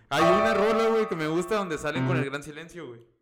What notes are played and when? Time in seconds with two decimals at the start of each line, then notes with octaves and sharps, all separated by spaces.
0.19 D5 E5 G5 C#6 D#6
1.95 C3